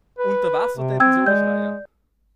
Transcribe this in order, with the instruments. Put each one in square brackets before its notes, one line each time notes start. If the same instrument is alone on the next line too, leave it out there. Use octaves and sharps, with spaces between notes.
[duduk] B4
C3
[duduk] C4 [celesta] G5 E6 G#6
[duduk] G#3 [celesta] D5 G6